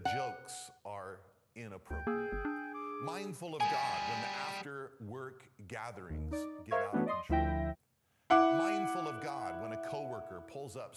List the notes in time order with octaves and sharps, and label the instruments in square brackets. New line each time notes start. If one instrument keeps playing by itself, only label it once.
[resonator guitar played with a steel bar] F#5
[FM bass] D2 [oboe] G5
[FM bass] A#3 [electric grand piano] G#4 E6
[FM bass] G1
D4
[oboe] D6
[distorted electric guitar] G3 G#4 [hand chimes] G#5
[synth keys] D#2
D#4 D5
A#4 C5 E5 F5 C#6 G#6
E3 A3 B3 C#4 D4 F#4
D5 D#5 C6 D#6
D2 F3 E4 E5 G5 A#6
[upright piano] E4 F#5 D6